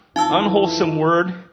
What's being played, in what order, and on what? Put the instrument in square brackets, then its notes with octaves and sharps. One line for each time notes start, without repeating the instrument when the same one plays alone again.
[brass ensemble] F2 E3 [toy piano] D#4 [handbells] F5 A5 E6